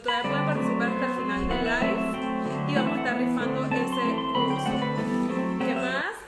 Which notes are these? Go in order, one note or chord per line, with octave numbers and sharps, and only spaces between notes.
B5
D3 G3 C4 D5
F#3 A3 C4
F#3 B3 C5
F#3 C4
E3 B3 F#5
E5
F#3 A3 C4 E5
E5
F#3 A3 C4 G5
D3 F#3 A3
E3 A3 C4 F#5
E5
F#5
E3 B3
D3 A3 C4
F#3 C4 A5
C6
E3 A3 C4
C6
D3 F#3 C4 B5
G5
D3 A3 C4 F#5
B4
E3 G3 B3 A4
F#3 A3 C4
F#3 C4 G4
E5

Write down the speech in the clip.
todavía pueden participar hasta el final del live. Y vamos a estar rifando ese curso. ¿Qué más?